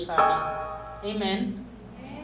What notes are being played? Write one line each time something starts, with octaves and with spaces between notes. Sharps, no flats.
D#5 G5 G#5 C#6 D#6 E6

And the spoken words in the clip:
sa akin. Amen.